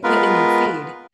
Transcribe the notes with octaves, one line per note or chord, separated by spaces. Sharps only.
G#3 B3 F4 A#4 B4